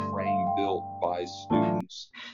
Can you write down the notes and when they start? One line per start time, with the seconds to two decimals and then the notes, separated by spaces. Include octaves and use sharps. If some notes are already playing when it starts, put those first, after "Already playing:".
Already playing: G2 D3 A3 C6
0.18 E5
0.26 F5
0.47 G5
1.50 A2 E3 A3 D4 F4 A5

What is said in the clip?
frame built by students.